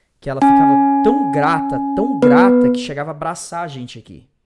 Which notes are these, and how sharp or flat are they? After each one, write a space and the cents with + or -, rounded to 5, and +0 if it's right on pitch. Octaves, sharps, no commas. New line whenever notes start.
C#4 +0 G#5 +10
B3 +0 B4 +0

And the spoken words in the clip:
que ela ficava tão grata, tão grata, que chegava a abraçar a gente aqui.